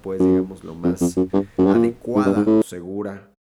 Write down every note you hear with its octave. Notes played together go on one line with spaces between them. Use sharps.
F#2
F2
F2
F#2
G2
F#2
G2
A#2
G#2
G2
G#2
A2